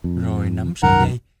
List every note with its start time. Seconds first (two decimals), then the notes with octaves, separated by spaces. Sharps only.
0.04 F2
0.83 C2 F#2 D#3 A#4 F#5 A#5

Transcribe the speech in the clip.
rồi nắm sợi dây,